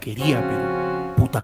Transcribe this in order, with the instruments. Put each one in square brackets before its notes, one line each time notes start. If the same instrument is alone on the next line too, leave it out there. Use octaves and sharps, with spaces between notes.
[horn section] C#3 F3 C4 C#4 F4 F#4